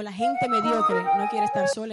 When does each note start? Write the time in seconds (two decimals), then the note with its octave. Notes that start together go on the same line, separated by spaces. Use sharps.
0.19 F5
0.33 F#5
0.49 E6
0.64 D#4
0.76 D#6
0.90 A#4
1.04 G5
1.19 G#5
1.37 G#5
1.54 C#5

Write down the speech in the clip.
la gente mediocre no quiere estar sola